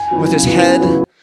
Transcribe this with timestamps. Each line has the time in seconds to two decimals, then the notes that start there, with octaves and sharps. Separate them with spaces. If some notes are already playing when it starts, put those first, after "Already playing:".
Already playing: G#5
0.11 F#3 B3 E4
0.28 C#3
0.46 F#3 B3 E4
0.62 C#3
0.80 F#3 B3 E4